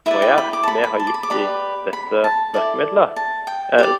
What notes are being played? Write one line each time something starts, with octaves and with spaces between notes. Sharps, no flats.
E4 B4 D5 E5
G5
B5
D6
A5
B5
B5
A5
D6
B5
D6
G4 B4 D5 B5
B5
A5
E4 A4 D5
A5
G5
G4 B4 D5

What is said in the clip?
må gjøre. Vi har gitt de dette virkemidlet. Eh,